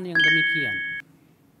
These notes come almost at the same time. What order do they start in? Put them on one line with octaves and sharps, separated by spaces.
G#6 G7 C#7 A#6